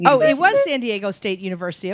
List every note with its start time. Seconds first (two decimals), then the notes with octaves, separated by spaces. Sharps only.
0.20 D#5
0.53 C#5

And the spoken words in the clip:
Oh, it was San Diego State University.